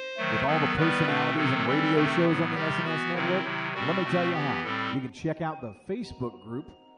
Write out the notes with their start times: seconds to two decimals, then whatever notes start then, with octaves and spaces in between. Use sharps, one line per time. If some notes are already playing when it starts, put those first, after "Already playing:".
Already playing: C5
0.17 D#3 F#3 A3
0.46 D#3 F#3 B3 A4
0.76 D#3 G3 B3 B4
1.06 B2 A3 C4
1.36 C3 D#3 F#3 C4 A4
1.65 E3 G3 C4
1.95 C3 D#3 A3 C4
2.24 A2 F#3 B3
2.55 C3 D#3 G3 G4
2.84 E3 B3 F#4
3.14 C3 D#3 F#3 C4 E4
3.44 C3 D#3 F#3
3.74 B2 G3 C4 F#4
4.03 B2 A3 C4
4.34 E3 B3 G4
4.63 A2 G3 C4 A4